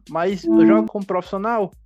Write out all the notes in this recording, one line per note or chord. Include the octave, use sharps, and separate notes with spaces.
A3 E4